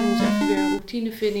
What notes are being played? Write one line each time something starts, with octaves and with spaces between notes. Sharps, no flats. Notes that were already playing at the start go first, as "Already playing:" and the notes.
Already playing: A#3
G3
G#3
D4
D4